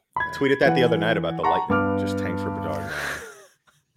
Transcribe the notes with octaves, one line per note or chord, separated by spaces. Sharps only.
B5 G#6
E3 F#5
F#5 A5 A#5 C6 C#6
G2 B3 D6 F6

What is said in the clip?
yeah. Tweeted that the other night about the Lightning. Just tank for Bedard now.